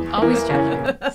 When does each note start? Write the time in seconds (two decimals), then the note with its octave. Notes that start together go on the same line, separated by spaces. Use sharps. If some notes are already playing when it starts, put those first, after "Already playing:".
Already playing: E2
0.22 E3 A#3
0.50 C#3 C#4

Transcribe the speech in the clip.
always judging.